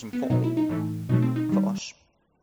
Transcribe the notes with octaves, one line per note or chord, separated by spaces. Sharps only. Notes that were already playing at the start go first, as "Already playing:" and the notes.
B3
C4
B2 F#3 A3 D#4
E4
D#4
A2 E3 A3
B2 F#3 A3 D#4
C4
D#4
D#3 G3